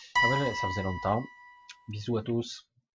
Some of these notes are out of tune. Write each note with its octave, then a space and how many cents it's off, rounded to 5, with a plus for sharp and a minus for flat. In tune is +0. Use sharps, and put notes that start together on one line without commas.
B5 -10